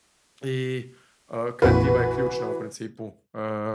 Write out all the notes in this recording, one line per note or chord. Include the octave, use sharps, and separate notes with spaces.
A#1 F2 E3 F4 F#4 B4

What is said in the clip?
i e, kreativa je ključna u principu e,